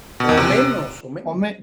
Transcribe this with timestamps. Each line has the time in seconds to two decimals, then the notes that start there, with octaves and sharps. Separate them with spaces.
0.20 B2
0.29 E2
0.37 C3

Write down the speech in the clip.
O menos, o menos.